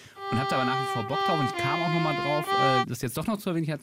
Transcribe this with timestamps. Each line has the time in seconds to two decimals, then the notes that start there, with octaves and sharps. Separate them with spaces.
0.19 G4
1.10 G4
1.56 F4
2.46 G4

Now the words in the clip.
und habe da aber nach wie vor Bock drauf. Und ich kam auch nochmal drauf, äh, das jetzt doch noch zu erwähnen, ich hatte